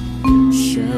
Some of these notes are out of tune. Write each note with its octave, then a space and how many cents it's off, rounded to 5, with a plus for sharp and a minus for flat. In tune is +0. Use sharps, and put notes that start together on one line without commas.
C4 +15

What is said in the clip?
学